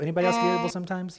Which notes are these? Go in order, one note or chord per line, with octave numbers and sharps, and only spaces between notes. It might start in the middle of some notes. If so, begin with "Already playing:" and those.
A#3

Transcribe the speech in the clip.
Anybody else get irritable sometimes?